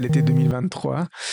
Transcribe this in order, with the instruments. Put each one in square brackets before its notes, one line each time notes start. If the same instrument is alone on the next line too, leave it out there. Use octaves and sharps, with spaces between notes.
[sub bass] D#3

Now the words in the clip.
l'été 2023